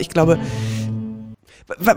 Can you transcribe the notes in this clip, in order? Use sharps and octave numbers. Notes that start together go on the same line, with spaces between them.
C3
A3
A2